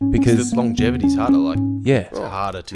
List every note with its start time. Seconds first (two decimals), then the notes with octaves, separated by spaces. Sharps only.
0.01 G#2 C#4
0.18 C#4
0.27 B3
0.52 A#3
0.78 E2 C#3 B3
1.04 C#4
1.29 C#4
1.55 G#2 C#4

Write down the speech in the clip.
Because The longevity's harder. Like yeah, it's harder to.